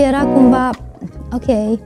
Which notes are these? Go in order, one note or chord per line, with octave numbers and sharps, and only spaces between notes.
B2 F#3 B3 D#4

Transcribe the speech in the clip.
era cumva, ok,